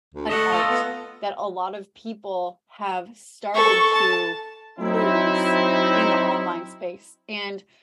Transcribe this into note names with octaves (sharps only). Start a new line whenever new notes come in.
D2
A3 D#5 E5 F#5
F4 A4 D#5
B3
A4 C#6
A5
F#3 C4 D#4 E4